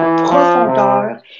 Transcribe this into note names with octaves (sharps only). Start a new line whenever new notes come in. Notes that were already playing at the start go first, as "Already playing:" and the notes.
Already playing: E3
F3
C3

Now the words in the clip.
profondeur